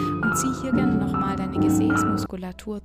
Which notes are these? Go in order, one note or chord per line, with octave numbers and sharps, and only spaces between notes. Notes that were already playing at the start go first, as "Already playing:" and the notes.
Already playing: G2 D3 F3 D#6
F6
E6
F1 D#2 D3 F#3
E6
G#2 D#3 F#3 A3 C#4
F6
E6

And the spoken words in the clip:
und zieh hier gerne nochmal deine Gesäßmuskulatur